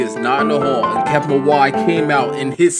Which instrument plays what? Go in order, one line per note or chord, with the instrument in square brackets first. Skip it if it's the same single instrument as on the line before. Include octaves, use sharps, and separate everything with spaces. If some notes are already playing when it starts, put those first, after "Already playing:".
Already playing: [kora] A3 E4
G4
[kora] A3 [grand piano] D6
[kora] F3 [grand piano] E6
[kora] D4 [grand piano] C6
[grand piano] G5
[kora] D4 [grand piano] A5
[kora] G3
G4
[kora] A3 [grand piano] G5
[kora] D3
C4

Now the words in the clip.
is not in the hall. And Kevin Mawae came out in his